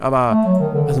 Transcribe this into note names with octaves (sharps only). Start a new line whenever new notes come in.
A3
F#3
D#3
D3